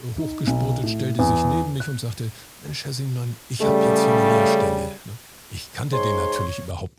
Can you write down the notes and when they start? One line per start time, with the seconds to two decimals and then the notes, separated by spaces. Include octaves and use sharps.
0.18 D#4
0.47 B1
0.83 A2
1.19 E2
1.80 F#6
3.61 C#3 G3 A3
5.92 G#2 C#5 C6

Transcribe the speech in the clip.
hochgesportet, stellte sich neben mich und sagte, Mensch, Herr Singmann, ich habe jetzt hier eine Lehrstelle. Ich kannte den natürlich überhaupt